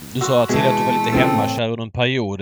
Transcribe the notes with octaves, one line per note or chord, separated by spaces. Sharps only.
F#4 C6 E6
B2 E3 G#3 E5 A5
C#3 F3 C4 A4
A2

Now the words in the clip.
Du sa tidigare att du var lite hemmakär under en period.